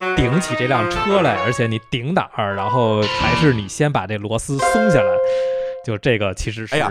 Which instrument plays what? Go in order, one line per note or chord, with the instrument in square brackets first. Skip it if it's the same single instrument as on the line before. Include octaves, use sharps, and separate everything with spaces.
[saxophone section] F#3
B2
D#3
D#4
F3
A4
F#2
E3
C#5
[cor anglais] B4 [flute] B5
[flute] A#4 [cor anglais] C5
[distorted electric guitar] A3 F4 [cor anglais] C5 [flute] B5
[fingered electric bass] D#2 E3 [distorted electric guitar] C#3 [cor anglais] D4
[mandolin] C5 F5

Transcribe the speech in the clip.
顶起这辆车来，而且你顶哪儿，然后还是你先把这螺丝松下来，就这个其实是